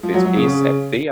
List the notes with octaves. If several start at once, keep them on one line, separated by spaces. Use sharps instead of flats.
F3
F#3
F#3
C#3
C#3